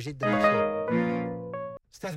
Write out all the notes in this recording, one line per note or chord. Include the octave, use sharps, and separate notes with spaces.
G#3 D#4 G#4 B4 D#5 F5
C#5
D#5
A#4
A#2 F3 A#3 C#4 F4 B4
C#5